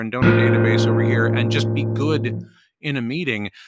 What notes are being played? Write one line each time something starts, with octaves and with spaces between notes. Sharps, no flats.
A2 F3